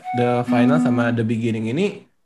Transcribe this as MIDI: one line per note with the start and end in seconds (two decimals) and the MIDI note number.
0.04 0.40 78
0.46 1.11 59